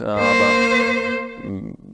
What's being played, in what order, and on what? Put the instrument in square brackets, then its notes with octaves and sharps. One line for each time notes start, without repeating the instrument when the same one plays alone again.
[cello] A#3 C5